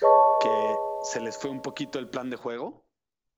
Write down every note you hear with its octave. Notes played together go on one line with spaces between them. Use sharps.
G#4 B4 C#5 D#5 A5 C#6